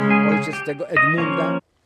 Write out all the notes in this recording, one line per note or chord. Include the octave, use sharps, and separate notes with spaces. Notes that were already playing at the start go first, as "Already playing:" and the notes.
Already playing: C#3 G#3 C#4
G#4
G#4
G4
D#5
F3 A#3 C#4 C#5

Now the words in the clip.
ojciec tego Edmunda,